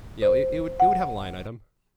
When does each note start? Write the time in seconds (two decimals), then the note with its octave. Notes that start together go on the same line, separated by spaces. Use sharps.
0.22 C5
0.80 F#5